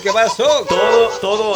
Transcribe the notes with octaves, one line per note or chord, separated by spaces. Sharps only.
G4 A4 B4 C#5 D#5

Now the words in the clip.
¿Qué pasó? Todo, todo